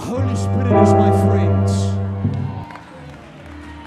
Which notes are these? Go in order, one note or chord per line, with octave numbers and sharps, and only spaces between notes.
G2
G#3 E4 G4